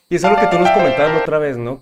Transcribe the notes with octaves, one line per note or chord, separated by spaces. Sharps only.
F5 A5
D5 F5
D5 F5
E5 G5
C5
A#4